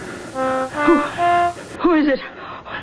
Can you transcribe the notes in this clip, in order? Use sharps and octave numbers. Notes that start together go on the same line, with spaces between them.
C4
D4
F4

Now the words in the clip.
Who, who is it?